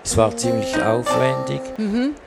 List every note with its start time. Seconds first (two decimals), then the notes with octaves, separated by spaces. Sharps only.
0.11 A#2
0.43 C4
0.73 D#4
1.06 C4 A4 D5 F5 A#5